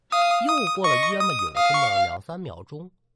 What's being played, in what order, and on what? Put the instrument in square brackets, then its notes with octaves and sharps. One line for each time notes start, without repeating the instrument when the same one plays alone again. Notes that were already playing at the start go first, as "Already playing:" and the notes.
[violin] F5 [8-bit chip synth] D#6
[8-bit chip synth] D#6
[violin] D#5 [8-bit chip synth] C#6
[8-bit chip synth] D#6
[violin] F5 [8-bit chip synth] D#6
[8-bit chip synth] C#6